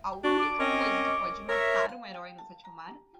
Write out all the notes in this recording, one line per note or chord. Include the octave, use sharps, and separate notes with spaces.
D4 F#4
D6
C4 C#4 A#4 D#5
A#4 C#5 E5